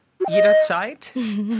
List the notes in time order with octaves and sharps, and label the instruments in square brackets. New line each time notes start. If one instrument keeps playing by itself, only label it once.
[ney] F#4
G5
D#5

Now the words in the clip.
jederzeit.